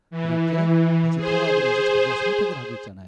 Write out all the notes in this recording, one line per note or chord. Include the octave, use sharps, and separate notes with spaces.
E3
G#4 C5